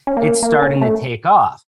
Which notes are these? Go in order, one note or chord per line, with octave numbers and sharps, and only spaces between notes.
C#4
A#3
A#3
C#4
A3